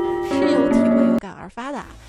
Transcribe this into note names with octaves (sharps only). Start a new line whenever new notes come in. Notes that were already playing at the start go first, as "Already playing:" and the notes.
Already playing: F4 G4
C#4 F4
D4
C#4
A#3 C#4
C#4